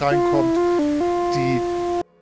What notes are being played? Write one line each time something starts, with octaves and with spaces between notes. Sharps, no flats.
F4
E4
F4
D4
F4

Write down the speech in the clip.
reinkommt, die